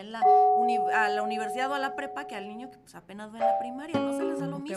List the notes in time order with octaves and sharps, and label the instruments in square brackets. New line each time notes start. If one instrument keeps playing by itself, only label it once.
[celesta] G#4 F#5
[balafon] D5 E5 G5
[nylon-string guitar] C#4
[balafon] G4
E3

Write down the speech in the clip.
en la a la universidad o a la prepa que al niño que pues, apenas va en la primaria. No se les da lo mismo.